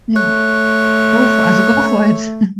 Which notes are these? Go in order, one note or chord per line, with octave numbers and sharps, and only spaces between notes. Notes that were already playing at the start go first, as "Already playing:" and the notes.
A3 C#5 F#6